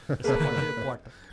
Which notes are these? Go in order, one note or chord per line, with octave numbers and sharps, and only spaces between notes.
A#3 G#4 B4 A5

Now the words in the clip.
Essa parte aí corta.